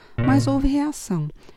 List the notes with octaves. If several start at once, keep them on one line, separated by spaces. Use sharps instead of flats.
A#2
B2
A#2